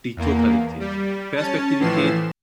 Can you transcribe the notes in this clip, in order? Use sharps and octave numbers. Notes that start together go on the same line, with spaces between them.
E2 A#3
G3
C#4 A5
A2 E3 F3 C7 E7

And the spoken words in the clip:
die Totalität. Perspektivität